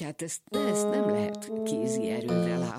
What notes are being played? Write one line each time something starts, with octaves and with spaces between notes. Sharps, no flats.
G#3 G#4
A3
F2